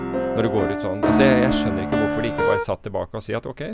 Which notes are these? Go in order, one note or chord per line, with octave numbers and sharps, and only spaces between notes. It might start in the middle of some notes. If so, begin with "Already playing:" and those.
Already playing: C2 C3 F3
C4
D4
D2 D3 A3 D#4
D4
D4
A#4